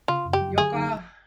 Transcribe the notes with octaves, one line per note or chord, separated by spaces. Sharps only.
C#3 F4
F#2
G4
F#3
D3 G#4
D#4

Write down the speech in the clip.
joka